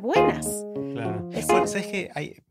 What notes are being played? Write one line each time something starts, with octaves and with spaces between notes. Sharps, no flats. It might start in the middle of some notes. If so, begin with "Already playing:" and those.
D#2 F4 G#4
G#3
C#3
F3 F#4
D#2
F4 G#4
G#3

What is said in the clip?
buenas. Claro. bueno, sabes que